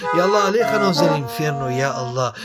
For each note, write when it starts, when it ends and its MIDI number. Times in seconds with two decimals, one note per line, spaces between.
0.02 0.49 68
0.02 0.49 71
0.60 0.89 49
0.60 0.89 76
0.60 0.89 77
0.96 1.15 57
0.96 1.15 58
0.96 1.15 61
0.96 1.15 62
1.18 2.09 58